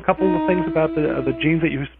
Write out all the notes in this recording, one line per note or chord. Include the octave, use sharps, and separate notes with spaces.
D#4
E4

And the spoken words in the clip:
couple of things about the uh, the genes that you